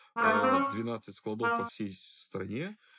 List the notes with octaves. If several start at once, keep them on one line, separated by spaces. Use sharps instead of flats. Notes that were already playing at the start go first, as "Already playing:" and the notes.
A#3
A3
A#3
C4
C#4
A#3